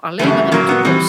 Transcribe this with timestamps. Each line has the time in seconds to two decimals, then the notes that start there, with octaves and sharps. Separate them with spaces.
0.19 F#2 C#3 E3 G3 A3
0.52 A#2 F#3 A#3
0.69 B3
0.85 E3 G3 C4